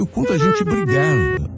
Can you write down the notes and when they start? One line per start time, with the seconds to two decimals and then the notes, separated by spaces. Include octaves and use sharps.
0.23 B4
0.39 A4
0.55 G#4
0.66 G#4
0.70 G4
0.86 F#4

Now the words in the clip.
o quanto a gente brigava